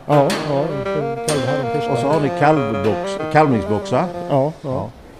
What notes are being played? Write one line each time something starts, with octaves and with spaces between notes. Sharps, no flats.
D#3
C#3
D#3
F3
G3
G3
A#3
A#3
C4
C4
A#3
G#3
F3
D#3
C#3
C#3
F3
G3
D#3
D#3
G3
G#3
G3
F3
F3